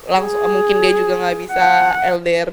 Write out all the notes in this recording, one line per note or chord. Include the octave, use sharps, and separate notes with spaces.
G#4
F#5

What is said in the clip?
langsung mungkin dia juga nggak bisa LDR